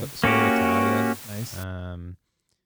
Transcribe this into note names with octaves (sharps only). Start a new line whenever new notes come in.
A#3 C#4 F#4 G4